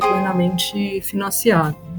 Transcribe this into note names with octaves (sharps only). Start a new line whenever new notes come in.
G#4 C5 G5 D#6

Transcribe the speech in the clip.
plenamente financiada.